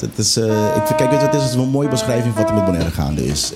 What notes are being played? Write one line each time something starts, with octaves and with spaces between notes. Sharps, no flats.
D#4
A3
E4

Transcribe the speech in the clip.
Het is, eh, ik kijk, weet je, het is, het een mooie beschrijving van wat er met Bonaire gaande is.